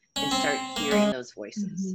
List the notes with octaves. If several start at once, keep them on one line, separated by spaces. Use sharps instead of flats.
C#4
C4
A#3
G#3